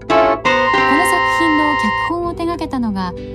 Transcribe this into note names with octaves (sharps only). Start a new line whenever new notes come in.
C#4 E4 F4 A4 C#5
B3 C5 A#5 C6
C4 G4